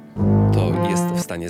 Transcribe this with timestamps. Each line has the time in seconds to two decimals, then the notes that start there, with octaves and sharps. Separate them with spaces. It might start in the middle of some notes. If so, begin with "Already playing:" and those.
0.18 G#1
0.73 F3